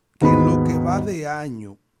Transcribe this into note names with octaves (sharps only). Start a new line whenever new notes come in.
D#2 G#2 B3 F#4 B5